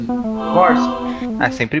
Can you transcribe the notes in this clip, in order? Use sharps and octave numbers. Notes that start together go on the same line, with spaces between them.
B3
A3
B3
B3
A3
D4
C4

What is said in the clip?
de Morse? Ah, sempre